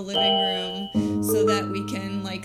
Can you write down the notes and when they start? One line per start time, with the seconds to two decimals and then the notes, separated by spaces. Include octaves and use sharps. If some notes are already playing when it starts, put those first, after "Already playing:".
0.14 A#4 E5 G5 F#7 G7
0.95 G#2
1.29 A4
1.47 E6